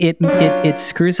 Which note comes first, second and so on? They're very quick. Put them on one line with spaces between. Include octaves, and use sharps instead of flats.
C#4 D4 F#3 F4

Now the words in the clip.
it it it screws